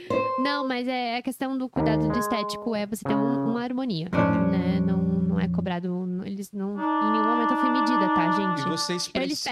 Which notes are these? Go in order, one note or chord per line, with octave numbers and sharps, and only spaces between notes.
C5
D#2
G#3
C#3
F2 A#2 C#4 D4
D4 D#4